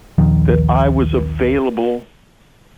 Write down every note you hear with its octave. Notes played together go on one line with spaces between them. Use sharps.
A#1 D#2 D#3 F3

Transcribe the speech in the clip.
that I was available